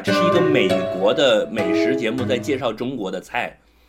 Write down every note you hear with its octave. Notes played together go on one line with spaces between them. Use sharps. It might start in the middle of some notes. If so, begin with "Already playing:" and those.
G3 D4 C5
C3 F#4
C#5 E5
E4 G#4
G#2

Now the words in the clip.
这是一个美国的美食节目在介绍中国的菜，